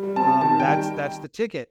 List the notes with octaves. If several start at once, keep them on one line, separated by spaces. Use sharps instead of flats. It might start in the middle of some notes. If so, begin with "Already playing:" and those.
Already playing: G3
C4 A5
D#3 A5
G5
G3